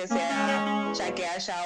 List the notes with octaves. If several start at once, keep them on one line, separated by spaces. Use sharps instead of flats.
A#3 C#4
G#3 C#4
C#4
C#4
E2
B2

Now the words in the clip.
o sea, ya que haya